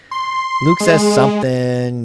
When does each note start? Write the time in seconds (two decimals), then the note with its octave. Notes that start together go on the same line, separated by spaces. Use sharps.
0.11 C6
0.80 G#3